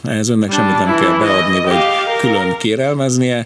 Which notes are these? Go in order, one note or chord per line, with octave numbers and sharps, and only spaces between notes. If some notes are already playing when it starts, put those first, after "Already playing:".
G3 D4
E3 E4
D#5
G4 F5
A#4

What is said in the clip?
Ehhez önnek semmit nem kell beadni, vagy külön kérelmeznie.